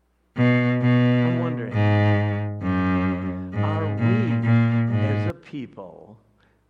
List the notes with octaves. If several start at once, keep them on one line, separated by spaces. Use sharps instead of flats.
B2
B2
G#2
F#2
G#2
A#2
A#2
G#2